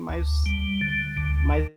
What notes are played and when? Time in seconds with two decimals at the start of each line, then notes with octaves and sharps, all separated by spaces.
0.09 D2
0.46 G3
0.81 D3
1.17 D2